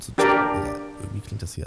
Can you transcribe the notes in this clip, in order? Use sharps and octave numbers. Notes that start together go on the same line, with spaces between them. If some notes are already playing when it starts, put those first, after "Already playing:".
D4 G4 A#4 D5